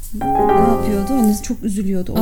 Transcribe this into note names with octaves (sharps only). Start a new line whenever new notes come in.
C#3 G5
G#3 G#5
G4 G5
F2
G3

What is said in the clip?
ne yapıyordu? Hani çok üzülüyordu o da.